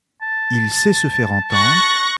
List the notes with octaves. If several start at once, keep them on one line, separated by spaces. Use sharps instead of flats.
A5
C#6 F#6 A#6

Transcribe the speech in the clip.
Il sait se faire entendre